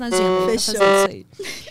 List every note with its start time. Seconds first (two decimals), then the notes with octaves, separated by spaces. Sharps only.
0.12 F#3
0.81 G3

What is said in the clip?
na agenda aí Fechou. pra fazer isso aí.